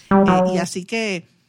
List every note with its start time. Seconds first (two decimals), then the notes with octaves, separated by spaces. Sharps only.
0.11 G3
0.28 F#3